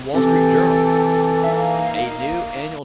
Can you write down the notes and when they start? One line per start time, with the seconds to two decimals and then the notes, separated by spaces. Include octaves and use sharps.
0.14 C3 E3 A4 G5
1.44 A#3 D#4 E5 F5